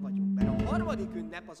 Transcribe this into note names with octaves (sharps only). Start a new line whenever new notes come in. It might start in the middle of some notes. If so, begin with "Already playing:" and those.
Already playing: G3
A3
A3